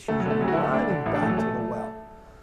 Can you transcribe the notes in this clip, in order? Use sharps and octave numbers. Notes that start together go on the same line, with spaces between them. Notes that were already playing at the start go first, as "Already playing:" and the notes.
D2 A3
F#3
D3 A3
D2 F#3
F#4
E4
D3
A3
D2 D4
D3
A1 E4
D4
A2 E3 F#3 A3
A3